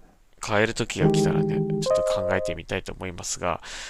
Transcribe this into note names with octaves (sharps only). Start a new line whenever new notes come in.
D#3 E3 G#3 G4
C5 D#5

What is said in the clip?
買える時が来たらね、ちょっと考えてみたいと思いますが、